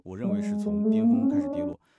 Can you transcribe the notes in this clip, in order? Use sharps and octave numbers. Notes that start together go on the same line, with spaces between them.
G3
G#3
G#3
A3
A#3
C4
C#4
D4
C#4
D4